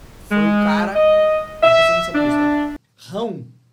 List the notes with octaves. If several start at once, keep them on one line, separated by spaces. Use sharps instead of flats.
G#3
D#5
E5
D4